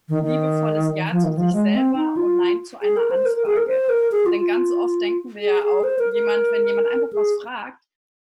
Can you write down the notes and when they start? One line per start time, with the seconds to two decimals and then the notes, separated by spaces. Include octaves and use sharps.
0.09 D#3
0.23 D#3
1.11 F3
1.24 D#3
1.37 F3
1.53 G#3
1.75 C4
1.96 D#4
2.17 F4
2.82 G#4
2.97 A#4
3.11 C5
3.25 A#4
3.36 A#4
3.46 G#4
3.57 A#4
3.68 C5
3.89 A#4
4.12 G#4
4.26 F4
4.40 F4
5.41 G#4
5.63 G#4
5.84 C5
5.99 A#4
6.13 A#4
7.13 G#4